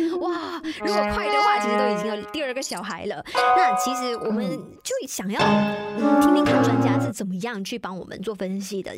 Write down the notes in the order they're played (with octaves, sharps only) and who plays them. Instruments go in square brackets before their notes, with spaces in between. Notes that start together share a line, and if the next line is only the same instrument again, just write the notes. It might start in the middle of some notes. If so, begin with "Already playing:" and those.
[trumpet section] G#3
G#4
G#3
[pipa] B4 C#5 F#5 [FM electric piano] C6 D#6
[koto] G#3 A5
[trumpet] C#4 [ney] D4
[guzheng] A#2 [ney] C4 [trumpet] C#4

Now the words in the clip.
哇，如果快的话，其实都已经有第二个小孩了。那其实我们就想要。嗯，听听看专家是怎么样去帮我们做分析的。